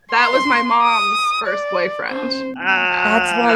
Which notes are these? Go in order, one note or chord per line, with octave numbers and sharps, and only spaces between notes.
C6
D#6
D5
C5